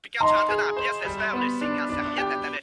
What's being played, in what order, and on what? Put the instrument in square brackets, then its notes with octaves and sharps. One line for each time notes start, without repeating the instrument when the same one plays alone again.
[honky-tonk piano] D#4 [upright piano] A#5 C6
[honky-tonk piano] G#4
C5
G3
B3
D4
D4
G4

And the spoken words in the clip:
Puis quand tu rentrais dans la pièce, laisse faire le signe en serviette, elle t'avait